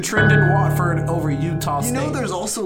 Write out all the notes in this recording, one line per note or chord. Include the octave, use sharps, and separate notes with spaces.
D1 F#6 G#6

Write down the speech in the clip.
Trendon Watford over Utah State. You know, there's also